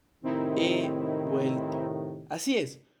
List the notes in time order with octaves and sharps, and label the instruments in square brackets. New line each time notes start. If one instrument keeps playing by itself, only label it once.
[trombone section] A2 C3 D#3 [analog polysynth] C4 D#4 E4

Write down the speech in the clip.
He vuelto. Así es,